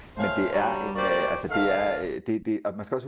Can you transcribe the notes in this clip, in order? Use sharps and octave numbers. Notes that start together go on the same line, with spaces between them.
A#2 A3 C5 C#5 F5
G2 D3 F#3 G3
G3 A#3 F#4 C5 D5
D3 D#3 A3 F5